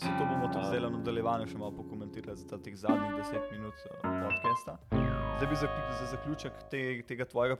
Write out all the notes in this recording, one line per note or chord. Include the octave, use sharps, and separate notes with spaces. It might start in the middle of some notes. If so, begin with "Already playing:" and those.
F2 C#3 G3
D4
C#5
F#2
E7
C6
G#1 A2 C3 C#5 D#5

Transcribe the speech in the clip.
se to bomo tudi zdaj v nadaljevanju še malo pokomentirali za teh zadnjih deset minut uh, podcasta. Zdaj bi zaklju, za zaključek te, tega tvojega